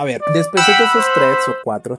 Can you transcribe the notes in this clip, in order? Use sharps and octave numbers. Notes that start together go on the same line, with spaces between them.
D5
F#5 G5 B5 E6
C5